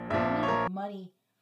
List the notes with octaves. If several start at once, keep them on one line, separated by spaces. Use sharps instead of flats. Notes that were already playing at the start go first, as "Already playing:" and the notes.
Already playing: A#1 A#2 F3
A#1 A#2 F3 E5
C#5
A#4